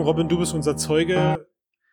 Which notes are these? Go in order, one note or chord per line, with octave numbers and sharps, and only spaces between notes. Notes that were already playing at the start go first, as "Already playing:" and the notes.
Already playing: D#2 D#3
D#3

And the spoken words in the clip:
Robin, du bist unser Zeuge.